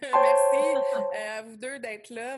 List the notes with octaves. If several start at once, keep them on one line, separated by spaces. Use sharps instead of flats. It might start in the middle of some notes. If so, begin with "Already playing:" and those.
C5 C#5 G5 A5 C6